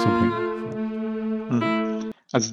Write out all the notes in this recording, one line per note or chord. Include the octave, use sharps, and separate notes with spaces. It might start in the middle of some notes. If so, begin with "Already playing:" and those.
Already playing: A#3 F4
A3
A3
A3 E4